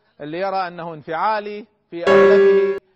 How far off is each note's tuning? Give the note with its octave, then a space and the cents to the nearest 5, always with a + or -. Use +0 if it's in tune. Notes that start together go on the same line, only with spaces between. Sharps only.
G3 +5 C#5 +0